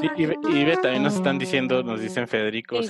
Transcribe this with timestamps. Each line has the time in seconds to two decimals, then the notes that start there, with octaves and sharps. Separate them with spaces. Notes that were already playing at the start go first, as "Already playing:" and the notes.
Already playing: D4
0.44 D#4
0.51 F4
0.73 F#4
0.95 G#3
1.16 F#3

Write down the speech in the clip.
Sí, y, ve- y ve, también nos están diciendo, nos dicen Federico.